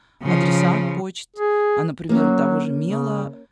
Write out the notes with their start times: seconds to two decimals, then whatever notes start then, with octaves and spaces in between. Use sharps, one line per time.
0.22 C#3 F3
1.36 G#4
2.09 F#3 A#3 C#4
2.85 C#3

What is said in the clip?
адреса почт, а, например, у того же Мела